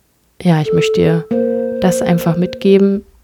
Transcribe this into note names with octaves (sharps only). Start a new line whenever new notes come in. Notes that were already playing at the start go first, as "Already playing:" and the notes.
A4
A#3 C5